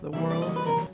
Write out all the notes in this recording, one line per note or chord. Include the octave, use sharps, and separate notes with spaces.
C3 E3 G3 A#3 E5
D5
D#5
B4
A#4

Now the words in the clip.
the world has